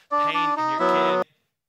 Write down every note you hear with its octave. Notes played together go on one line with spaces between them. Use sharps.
D4 D5
D4 D5
D#4 D#5
F#3 B3 E4 E5